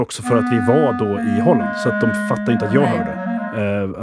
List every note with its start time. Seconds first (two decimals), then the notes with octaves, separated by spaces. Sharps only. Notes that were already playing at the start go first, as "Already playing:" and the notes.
0.24 B3
1.14 A#3
1.59 G#3
2.48 A#3
2.59 F#3
2.70 G#3
2.81 A#3
2.93 A#3
3.03 F#3
3.16 F#3
3.26 A#3
3.38 G#3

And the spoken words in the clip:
också för att vi var då i Holland, så att de fattade inte att jag Nej. hörde. Eh,